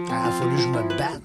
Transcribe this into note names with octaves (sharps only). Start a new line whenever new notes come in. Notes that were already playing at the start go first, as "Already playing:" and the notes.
Already playing: F3
C4
F4
F3
F3
E4
B4